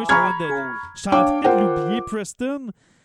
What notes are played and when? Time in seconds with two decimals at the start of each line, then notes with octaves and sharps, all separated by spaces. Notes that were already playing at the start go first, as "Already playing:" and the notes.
0.09 A#5 B5 C#6 F6 G#6
1.12 D4 C#5 F5 G5 D6
1.44 F4 A#4 C5 F#5 G5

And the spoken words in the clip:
Je suis en train de, Ah, cool. je suis en train de l'oublier. Preston,